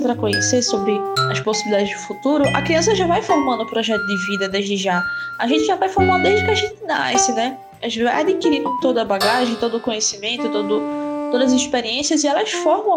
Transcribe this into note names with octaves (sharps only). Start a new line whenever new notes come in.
G#2
G#6
G4
C3 E6 F6
G#5 C7
B1 B6 D#7 G7
G4 A#5 C#6 C7
F6
F6
A4
F#2 F#5
G4
G#4
E4
A#4
B5
E4
G#4 A4 C5 D5 F5 F#5
D4
F4